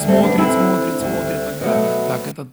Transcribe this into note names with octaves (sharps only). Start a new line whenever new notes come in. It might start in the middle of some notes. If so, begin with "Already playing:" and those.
Already playing: D2 D3 G3
A3 C4
B3 D4
D2 D3 G3 C4 E4
D2 D3 G3
B2 F#3 A3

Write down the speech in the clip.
смотрит, смотрит, смотрит, ага, так, этот